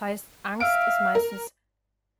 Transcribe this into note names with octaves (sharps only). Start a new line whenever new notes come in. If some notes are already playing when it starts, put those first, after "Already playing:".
E5 F5 D7
A#4